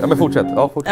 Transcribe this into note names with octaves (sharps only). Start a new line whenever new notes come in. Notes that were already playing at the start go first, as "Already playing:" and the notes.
Already playing: F2 C#3 F#3
F5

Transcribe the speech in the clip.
Ja men fortsätt. Ja, fortsätt.